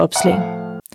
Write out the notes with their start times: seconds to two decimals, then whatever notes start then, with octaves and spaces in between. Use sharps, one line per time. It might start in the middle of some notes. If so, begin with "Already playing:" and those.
0.16 F#5
0.26 A2 F3 A3 F5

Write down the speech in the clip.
opslag.